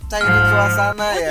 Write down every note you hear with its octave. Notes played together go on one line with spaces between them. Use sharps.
G#2 F3 F6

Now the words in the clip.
cairin suasana gue ya?